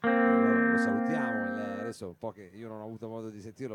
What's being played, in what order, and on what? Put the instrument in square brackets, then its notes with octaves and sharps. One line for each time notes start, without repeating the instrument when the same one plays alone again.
[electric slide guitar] A#3 C4